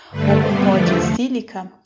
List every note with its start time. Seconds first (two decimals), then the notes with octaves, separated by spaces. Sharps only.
0.10 G2 D3 A3 B4
0.40 C3 G3 B3 C5
0.69 E2 D3 F3 A3 D5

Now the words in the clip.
ou com pó de sílica,